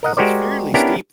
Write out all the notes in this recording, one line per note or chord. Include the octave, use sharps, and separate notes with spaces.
A#4 D#5 F#5
G#3 F#4 G4 A#4 C5 D5
B3 C#4 D4 E4 G4 A#4